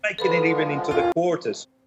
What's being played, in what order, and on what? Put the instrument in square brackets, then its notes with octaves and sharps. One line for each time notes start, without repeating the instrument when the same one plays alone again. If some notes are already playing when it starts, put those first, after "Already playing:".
[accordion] D3 F3 G#3 [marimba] A4 B4 B5
[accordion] D#3 G#3 C#4 [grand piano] F4